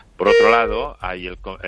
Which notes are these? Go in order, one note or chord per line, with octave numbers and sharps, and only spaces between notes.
A#4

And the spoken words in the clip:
por otro lado, hay el,